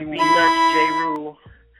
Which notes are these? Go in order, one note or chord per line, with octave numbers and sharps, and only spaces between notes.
E4 B5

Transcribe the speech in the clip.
headlining Beatnuts, J. Rule,